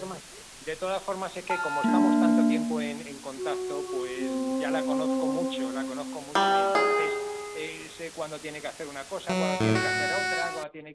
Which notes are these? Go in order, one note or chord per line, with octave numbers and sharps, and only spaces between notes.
A5 F6
A#3 D4
F#4
C4
G3
G#4
F#3
A2
F#4